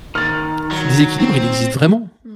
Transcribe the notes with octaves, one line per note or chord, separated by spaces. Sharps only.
D#3 F6 A6
F#3
C4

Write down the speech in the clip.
Ce déséquilibre, il existe vraiment.